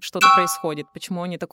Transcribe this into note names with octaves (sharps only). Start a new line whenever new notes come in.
G5 C#6 E6 F#6 D7 E7